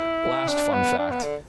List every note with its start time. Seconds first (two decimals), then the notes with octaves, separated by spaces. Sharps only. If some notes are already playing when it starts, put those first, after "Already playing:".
Already playing: E4
0.48 D4
0.73 B3
0.99 D4
1.11 B3
1.23 D3